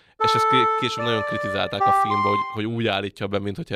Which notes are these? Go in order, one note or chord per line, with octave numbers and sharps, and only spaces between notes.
A4
D5
G4
C6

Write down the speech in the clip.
és ezt ké- később nagyon kritizálták a filmbe, hogy, hogy úgy állítja be, mint hogyha